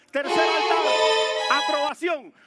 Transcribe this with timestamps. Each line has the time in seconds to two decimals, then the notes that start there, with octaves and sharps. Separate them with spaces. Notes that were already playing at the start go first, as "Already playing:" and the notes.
0.25 F4 F#4 G#4 A4
0.83 A4 C5 D#5 B5 A6
1.35 G#5 B5 B6